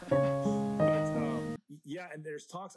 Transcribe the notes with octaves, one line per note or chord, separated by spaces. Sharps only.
C#3 C#5
G#3
D#3 D#5
A#3